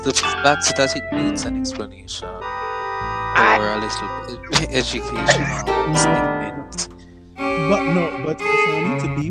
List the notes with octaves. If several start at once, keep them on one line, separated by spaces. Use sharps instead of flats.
G4 F#5 G#5 A5 D6
G5 G#5 F6
E5
D3 E3 G#3 D4
C4
G4 B4 A#5 D#6
G#4
C#3 F3
D#4 G4 A4 A#4
D#3 G3 A3 B3 D4
C#4 G4
G#4 A4
C#3